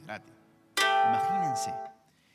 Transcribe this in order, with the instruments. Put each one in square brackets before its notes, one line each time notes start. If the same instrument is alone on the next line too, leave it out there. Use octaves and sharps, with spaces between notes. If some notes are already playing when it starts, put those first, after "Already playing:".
[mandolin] A3 G4